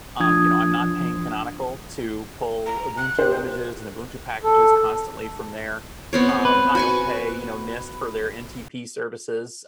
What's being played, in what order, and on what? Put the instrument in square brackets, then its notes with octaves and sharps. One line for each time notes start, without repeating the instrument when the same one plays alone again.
[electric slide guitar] F3 [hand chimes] D4 D#6 G#6
[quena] A#5
F#6
[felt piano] G4 C5
[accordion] A4
[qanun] B3 C4 C#5
[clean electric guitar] B4
[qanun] F#4 G#5 C#6